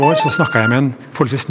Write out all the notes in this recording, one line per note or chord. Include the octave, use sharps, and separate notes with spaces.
A5
D#5
A5
F6